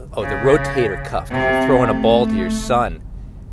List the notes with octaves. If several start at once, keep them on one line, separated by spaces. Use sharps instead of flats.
C#3
C3
A3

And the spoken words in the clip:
Oh, the rotator cuff because you're throwing a ball to your son